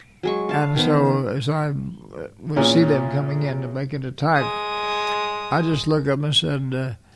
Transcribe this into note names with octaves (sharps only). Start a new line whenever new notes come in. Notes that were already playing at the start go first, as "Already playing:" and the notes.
F#3 G#3 C#6
F5 A5
D#3 B3 C5
E2 A#2 C#4
G#3 D#6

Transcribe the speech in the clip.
And so, as I would see them coming in to make an attack, I just looked up and said, uh,